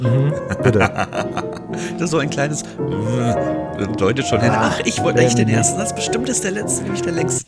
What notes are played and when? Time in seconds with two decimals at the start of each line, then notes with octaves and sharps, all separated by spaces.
0.04 F1 F2 C#3 F3 C5
0.32 C#5
0.59 F1 F2 C#3 F3 D#5
1.14 C2 A#2 F3 D#5
1.41 A4
1.69 A1 A2 F3
2.23 A1 A2 F3
2.78 D#2 C#3 F3 A4
2.92 A#4
3.06 C5
3.19 F5
3.28 D#5
3.33 F1 D#2 D#3 C#5
3.46 D#5
3.87 F#1 F2 D#3
4.20 F5
4.32 D#5
4.42 F#1 F#2 C#3 F3 C#5
4.70 D#5
4.97 C#2 C3 D#3 F#5
5.52 F#1 F#2 C#3 F3 F5
5.80 C#5
5.96 A4
6.07 D#2 D#3 F#4
6.62 F#1 F2 C3 F3 F4
6.89 F4
7.17 C3 F3 F#4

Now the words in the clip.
Mhm. Bitte. Das ist so ein kleines mm, deutet schon hin. Ach, ich wollte eigentlich den nicht. ersten Satz. Bestimmt ist der letzte, nämlich der längste.